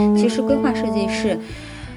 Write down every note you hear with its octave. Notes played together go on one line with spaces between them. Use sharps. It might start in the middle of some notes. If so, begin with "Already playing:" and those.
Already playing: G#3
A3